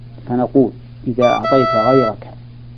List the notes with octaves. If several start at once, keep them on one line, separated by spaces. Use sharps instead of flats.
D6
E5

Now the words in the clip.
فنقول إذا أعطيت غيرك